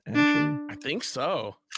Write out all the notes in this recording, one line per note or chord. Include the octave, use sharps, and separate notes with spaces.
D4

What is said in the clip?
Actually, I think so.